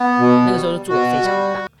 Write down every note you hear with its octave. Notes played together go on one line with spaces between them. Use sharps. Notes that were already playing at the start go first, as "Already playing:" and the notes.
Already playing: B3
B2
G3
B2 F#4
G3